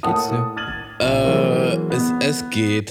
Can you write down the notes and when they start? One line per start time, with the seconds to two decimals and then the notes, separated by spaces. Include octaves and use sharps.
0.03 A2 A#3 F#5 A5 D#6
0.57 F6 G#6 A6 D#7 F#7
1.02 A#1
1.23 E3 F#3 G#3 A#3 C4
1.90 B3